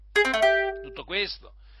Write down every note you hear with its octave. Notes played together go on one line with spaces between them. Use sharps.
G#4
C4
A3
G4